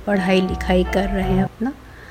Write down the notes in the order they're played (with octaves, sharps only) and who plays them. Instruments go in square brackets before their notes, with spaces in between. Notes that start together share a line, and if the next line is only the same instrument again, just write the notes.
[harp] E2
[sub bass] B1
[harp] A4 E5 F5
[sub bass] F1
[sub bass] G1 [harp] C3 F#3 F#4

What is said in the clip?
पढ़ाई लिखाई कर रहे हैं अपना।